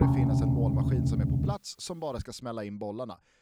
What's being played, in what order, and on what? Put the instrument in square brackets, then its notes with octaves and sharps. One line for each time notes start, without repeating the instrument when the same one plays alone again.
[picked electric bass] E1 D2 C3 C#4